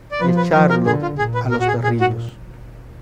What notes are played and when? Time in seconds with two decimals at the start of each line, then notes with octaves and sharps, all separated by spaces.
0.11 D5
0.20 F3 B4
0.37 B4
0.52 F3 A#4
0.70 A#4
0.85 D3 G#4
1.02 F4
1.18 A#2 G#4
1.34 B4
1.51 A#4
1.60 F#4
1.68 G#4
1.83 G#4
2.01 F#4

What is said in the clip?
y echarlo a los perrillos.